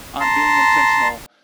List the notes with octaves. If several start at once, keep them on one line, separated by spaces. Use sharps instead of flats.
A5 A#5 C6